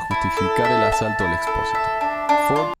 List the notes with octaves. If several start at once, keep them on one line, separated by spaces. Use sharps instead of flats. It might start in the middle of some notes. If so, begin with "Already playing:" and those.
Already playing: A5
E4
A4
E5
A5
E4
A4
E5
D4
D4
F4